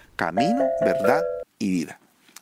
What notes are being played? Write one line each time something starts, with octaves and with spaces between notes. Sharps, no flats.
D5 F5
C5 E5
C5 E5
B4 D5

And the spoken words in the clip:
camino, verdad y vida.